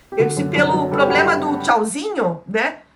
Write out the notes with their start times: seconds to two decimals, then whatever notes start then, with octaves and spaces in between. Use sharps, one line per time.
0.12 G4
0.19 D3 F#4
0.37 F#2
0.56 F#2
0.73 F#3
0.91 G2 A4
1.00 G4
1.08 G2 F#4
1.16 G4